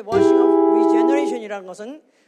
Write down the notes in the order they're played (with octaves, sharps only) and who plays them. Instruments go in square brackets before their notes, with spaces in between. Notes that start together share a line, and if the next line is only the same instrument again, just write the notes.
[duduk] E4 [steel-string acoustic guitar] G4 G#4 G#5